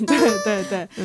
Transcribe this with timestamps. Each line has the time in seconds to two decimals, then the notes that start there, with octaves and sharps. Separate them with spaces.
0.08 E4
0.18 A#4
0.28 D5